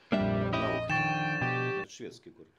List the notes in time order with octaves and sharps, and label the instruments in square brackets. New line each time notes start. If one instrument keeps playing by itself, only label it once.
[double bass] A#1 F2 [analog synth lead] G3 [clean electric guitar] A#3 D4 E5
[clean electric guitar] C#4 E4 G4 [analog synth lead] D#5
[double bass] D3 F3 [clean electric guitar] D#3 [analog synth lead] G5 [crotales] C#6 A6 E7
[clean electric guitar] B2 [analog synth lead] G4